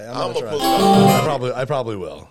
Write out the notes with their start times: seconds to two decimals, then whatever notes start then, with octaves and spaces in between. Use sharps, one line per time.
0.60 C4 E4 C#5
0.77 G3 A3 F#4 G4
0.93 B2 D3 D#3 G3 A#3
1.07 C5 D5 D#5 A#5 B5